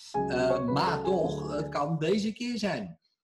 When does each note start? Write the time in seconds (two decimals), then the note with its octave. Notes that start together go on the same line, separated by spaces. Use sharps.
0.14 C#2 C#3 F#3 G#4 G#5
0.33 F#4 F#5
0.50 C#5 C#6
0.68 C#2 C#3 F#3 B4 B5
0.86 A4 A5
1.04 G#4 G#5
1.22 D2 D3 F#3